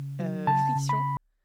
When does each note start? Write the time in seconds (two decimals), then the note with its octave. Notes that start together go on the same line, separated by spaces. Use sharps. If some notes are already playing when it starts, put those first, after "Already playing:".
Already playing: C#3
0.19 F#3
0.47 C#3 A5
0.76 C#3
0.89 B5